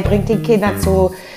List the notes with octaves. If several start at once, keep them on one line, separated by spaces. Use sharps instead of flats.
D1
D#3
G2
E2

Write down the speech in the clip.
bringt die Kinder zu,